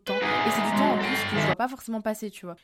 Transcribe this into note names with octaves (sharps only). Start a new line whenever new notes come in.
B4
B3 D#4 G#4 E5 G#5
F#3 G#3
A4 G5
D#3 G#3 F4 D#5 E5